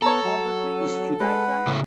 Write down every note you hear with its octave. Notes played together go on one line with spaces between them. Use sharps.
B3 A4 C#5 A5 A#5
F#3
G#3 B4 F#5
A2 C#3 A3